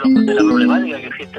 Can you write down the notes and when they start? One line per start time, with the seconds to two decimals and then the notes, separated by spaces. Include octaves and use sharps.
0.04 C4
0.16 A3
0.28 G#4
0.39 D#4
0.51 B3